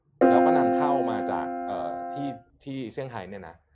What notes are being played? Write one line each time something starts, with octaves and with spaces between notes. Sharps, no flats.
C4 F4